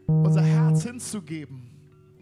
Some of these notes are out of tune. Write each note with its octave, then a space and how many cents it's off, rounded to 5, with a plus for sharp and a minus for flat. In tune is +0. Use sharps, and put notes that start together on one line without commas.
D#3 +15